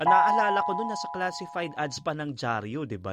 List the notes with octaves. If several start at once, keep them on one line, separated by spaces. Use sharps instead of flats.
F5 G#5 B5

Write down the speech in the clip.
Uh, naalala ko noon, nasa classified ads pa ng dyaryo, di ba?